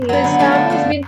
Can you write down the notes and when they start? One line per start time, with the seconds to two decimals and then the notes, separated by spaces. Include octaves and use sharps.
0.09 F#3 B3
0.24 D3
0.39 F3 A3 D4
0.55 D3
0.70 F3 A3 D4